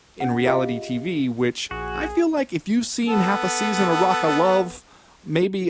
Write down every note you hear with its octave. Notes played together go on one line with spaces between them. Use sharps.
C#4 F#5
F4 G4 G#4 D#5 F5
A#1 F#4 G#4
B3 A4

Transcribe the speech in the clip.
in reality TV, which I feel like if you've seen half a season of Rock of Love, maybe